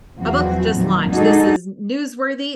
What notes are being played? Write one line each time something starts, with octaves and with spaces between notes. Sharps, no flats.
E2 F3 F#3 C4 F#4
F2 A#2 D#3 F3 F#3
G#3 D4 D#4 F#4 G#4 A4